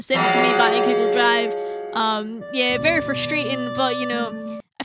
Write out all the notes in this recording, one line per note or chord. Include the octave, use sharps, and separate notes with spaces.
F3 F#3 G#3
D5
D1 G#1 B2
B2
A3